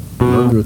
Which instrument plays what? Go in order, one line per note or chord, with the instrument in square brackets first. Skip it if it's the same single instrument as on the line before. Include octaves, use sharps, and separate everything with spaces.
[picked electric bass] B2